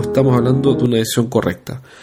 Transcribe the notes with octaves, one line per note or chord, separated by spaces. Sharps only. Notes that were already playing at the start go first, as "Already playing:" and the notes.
Already playing: E2 G#3
E2
D#3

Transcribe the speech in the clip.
estamos hablando de una decisión correcta.